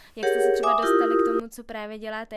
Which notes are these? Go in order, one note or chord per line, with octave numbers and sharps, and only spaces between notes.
G4 G#4 A#4 C#5 F#5
E5 G#5 D6 D#6
E4 F4 G4 A#4 D#6